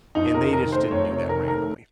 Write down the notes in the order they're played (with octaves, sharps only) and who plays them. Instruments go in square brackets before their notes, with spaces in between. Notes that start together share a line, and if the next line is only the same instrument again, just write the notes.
[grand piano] F2 [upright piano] D#4
[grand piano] C3 [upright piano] A#4
[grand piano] D#3 [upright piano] A#4
[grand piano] A3 [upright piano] C5
[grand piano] F2 [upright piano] C#5
[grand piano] C3 [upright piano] C#5
[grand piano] D#3 [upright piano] A#4
[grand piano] A3 [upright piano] A#4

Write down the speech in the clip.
And they just didn't do that randomly.